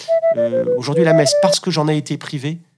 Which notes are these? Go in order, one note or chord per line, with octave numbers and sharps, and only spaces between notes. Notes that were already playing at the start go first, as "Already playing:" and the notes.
E5
E5
D5
C5
B4
B4
E5
E5
D5